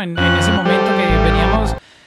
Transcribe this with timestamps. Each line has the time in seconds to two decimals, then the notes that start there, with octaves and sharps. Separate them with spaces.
0.17 F2 C#4 F#6
0.65 G3 A4 C5
1.10 A1 A3
1.41 C5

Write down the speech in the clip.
En, ese momento que veníamos